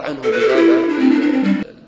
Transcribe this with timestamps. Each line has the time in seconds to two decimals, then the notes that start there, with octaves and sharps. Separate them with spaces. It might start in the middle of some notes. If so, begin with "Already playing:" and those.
0.23 A4
0.32 B4
0.40 A4
0.49 G4
0.56 E4
0.89 D4
0.99 C4
1.11 D4
1.22 D4
1.32 C4
1.43 G3